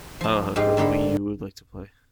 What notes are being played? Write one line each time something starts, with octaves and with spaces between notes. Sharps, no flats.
F3 A5
G#2 G#3 G4 F5
G#2 D3 A#3 A4 B5